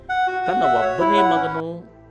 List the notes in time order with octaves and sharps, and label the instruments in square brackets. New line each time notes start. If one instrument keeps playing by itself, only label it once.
[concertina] F#5
F#4
F#5
E5
C#5
E4
F#5
C#4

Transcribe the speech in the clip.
ತನ್ನ ಒಬ್ಬನೇ ಮಗನು